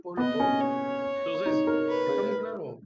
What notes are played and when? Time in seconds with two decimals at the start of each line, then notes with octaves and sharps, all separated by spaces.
0.17 B3 D#5
0.40 C#4
0.60 C#5
1.46 D#4
1.67 A#4
1.88 B4